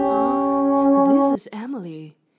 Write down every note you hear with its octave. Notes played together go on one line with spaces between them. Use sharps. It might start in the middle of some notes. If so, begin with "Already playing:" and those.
Already playing: C#4 G4